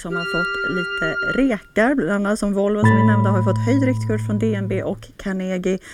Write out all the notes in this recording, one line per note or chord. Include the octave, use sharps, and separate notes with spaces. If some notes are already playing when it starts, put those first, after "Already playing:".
G4 F6
A2 B5 A6